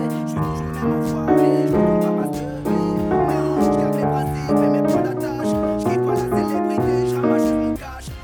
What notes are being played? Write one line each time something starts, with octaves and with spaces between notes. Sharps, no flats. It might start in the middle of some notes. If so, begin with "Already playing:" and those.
Already playing: D#3 A#3
D#2
D#3 A#3
D3 D#4 F#4
F3 G#3 D#4
D3
F3 G#3 D#4
D2 F#4
F4
D#4 F#4
D3 G#3 D4
D2
D3 G#3 D4
D#4
B2 F4
D#4
G#3 D#4
D#4
B2 F4
F4 G#4
G#3 F4 G#4
D#4
F4
B2
A#3 D#4